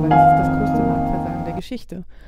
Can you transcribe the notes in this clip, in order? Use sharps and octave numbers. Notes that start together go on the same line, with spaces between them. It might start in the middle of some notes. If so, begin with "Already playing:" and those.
Already playing: D#3 A#3
F2 F5 G#5
F2
A#3